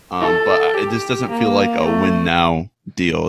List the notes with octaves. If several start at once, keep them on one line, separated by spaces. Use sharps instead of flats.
A4
G4
A#3
A3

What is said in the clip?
Um, but it just doesn't feel like a win now deal.